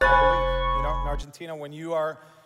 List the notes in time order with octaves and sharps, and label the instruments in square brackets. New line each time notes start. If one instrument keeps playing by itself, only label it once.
[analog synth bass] F1 [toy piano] C5 [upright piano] G#5 B5 A6 [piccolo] C#6